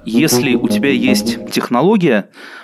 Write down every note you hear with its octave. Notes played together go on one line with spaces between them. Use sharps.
A#2
B2
A#2
G#2
G2
G#2
A#2